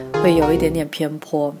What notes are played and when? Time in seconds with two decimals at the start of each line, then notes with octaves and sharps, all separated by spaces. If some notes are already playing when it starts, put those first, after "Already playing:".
Already playing: C3
0.14 D#3 F4 G#4
0.35 C2
0.42 F#4 A#4
0.56 C2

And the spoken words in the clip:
会有一点点偏颇。